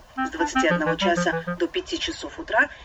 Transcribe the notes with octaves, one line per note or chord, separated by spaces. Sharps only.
C4
D4
C4
F3
E3
G3
F3
E3
F3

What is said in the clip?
С 21 часа до 5 часов утра